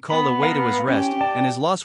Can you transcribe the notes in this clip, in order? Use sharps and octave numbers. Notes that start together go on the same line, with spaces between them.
B3 B5
F5 F#5 A#5
C#4 G4 G5
D5 A5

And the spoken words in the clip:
called away to his rest, and his loss